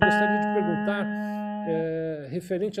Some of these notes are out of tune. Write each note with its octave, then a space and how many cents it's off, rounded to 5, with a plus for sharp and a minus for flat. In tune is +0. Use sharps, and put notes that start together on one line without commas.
G#3 +10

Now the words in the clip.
Gostaria de perguntar, é, referente